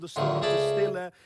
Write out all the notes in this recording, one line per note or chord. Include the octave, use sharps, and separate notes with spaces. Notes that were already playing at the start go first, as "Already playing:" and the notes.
A2 D3 D#3 F3 A3
C#2 A3 G#4 D5 A5 B5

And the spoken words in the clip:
de storm te stillen,